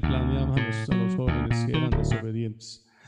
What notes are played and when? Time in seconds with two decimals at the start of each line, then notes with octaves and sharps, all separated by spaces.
0.03 D2
0.56 A2
0.91 F#3
1.27 D2
1.50 A#2
1.74 D#3
1.92 D1
2.11 A2